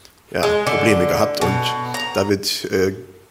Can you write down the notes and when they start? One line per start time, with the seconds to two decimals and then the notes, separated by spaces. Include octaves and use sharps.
0.43 G#3
0.67 D3
1.41 B2
1.94 A#5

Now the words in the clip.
ja, Probleme gehabt und da wird äh,